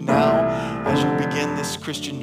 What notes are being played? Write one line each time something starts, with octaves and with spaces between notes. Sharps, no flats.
C2 A#2 A3 E4
F1 F2 D3